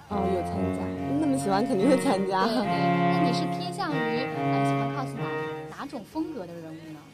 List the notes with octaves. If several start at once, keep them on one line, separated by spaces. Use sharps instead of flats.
F2
F#2
C#3
C#3
D#3 F#3
C#3 F3
D#3
C#3
D#3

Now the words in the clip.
哦，有参加，那么喜欢肯定会参加。对对，那你是偏向于呃喜欢 cos 哪一 哪种风格的人物呢？